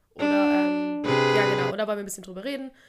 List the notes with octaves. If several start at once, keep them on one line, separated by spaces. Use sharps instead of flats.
D4
C3 G#4 B4